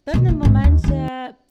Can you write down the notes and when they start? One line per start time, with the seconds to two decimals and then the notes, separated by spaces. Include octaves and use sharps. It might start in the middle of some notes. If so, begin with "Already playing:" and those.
0.14 B2 D#3
0.28 A3 F4
0.43 A#1 G#2
0.64 D#2
0.84 D#2 D#4